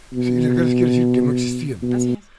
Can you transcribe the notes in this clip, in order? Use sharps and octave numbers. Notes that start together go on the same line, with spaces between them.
B2
B2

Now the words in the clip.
Sí, ilegales quiere decir que no existían. Así es.